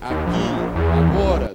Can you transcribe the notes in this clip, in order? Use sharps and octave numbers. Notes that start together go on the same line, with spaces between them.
D#2
A#1
E2
C2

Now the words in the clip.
aqui Agora,